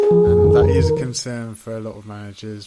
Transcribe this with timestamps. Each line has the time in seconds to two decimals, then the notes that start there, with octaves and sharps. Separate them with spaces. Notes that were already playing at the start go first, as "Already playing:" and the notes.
Already playing: G#4
0.11 F3
0.27 F2
0.44 D#3
0.51 G#4
0.61 F2 A#4
0.78 D#3